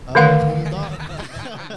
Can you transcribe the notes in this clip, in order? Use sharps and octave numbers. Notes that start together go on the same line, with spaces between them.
D3 D#3 A3 F5 F#5